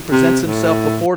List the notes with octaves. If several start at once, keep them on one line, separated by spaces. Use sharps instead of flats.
C3
A2